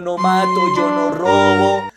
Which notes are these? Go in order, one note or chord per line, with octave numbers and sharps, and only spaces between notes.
F#3 C6
D4
G2 A#4 A#5